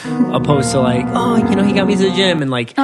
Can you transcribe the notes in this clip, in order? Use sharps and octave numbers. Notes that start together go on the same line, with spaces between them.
D#3 B3
F#3
D#2
A#2 A#3
F3
A#3
B1
B2 B3
F#3 A#3
G#3
C#2 A#3
F#2 B3
C#3
F#3
C#3
F3